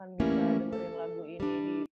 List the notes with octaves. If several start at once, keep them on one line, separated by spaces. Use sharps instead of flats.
E3 G3 A3 A#3 C#4 E4
A4
G3 D4